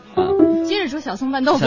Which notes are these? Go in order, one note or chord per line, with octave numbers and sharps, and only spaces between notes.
F#4
G4
E4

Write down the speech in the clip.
啊。接着说小葱拌豆腐吧。